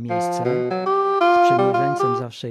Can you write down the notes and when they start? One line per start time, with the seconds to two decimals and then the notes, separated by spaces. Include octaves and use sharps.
0.10 F3
0.45 B2
0.70 F#3
0.86 G4
1.20 F4
1.58 G3
1.74 F4
2.00 G4